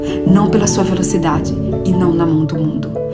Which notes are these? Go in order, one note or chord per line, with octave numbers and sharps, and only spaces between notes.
F#4
E3
F#4
B2
F#4
D3
E4
F#2
A3
F#4
A3
D4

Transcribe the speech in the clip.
não pela sua velocidade e não na mão do mundo,